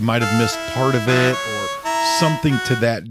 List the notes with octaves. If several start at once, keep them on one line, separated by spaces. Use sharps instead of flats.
A4 F5
E4
F3 F#3 E4
C#5
E4 A#5
F#4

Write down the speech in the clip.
might have missed part of it or something to that